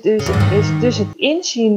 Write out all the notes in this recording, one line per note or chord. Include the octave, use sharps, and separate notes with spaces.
C#3
E2
G#2
D#3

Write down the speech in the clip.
dus, dus, dus het inzien